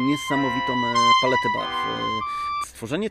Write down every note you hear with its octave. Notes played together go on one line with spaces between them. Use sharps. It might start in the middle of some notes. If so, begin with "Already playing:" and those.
Already playing: C6
C4 F4 B5
C6
B5
B3 E4 G4 C6
D6